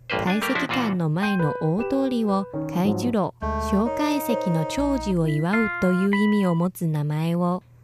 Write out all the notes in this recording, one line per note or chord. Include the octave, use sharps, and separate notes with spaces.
A1 G2 A#3 B4 C5
D4 G#5
G3 A3 A#3 G4 A#4
F3 C#4 D4 E4 F#4
A#2 E3 F4 F#4 C5 F#5
G5 C6 G6 D#7
B4
G4 B4 E7
B4
D#3 C#4
G#2 F3 F#3 C4
D2 G#3 A3 G6
D#4 A#4 C#5
A#4 C5 C#5
A#1
E4 B6
F4
B5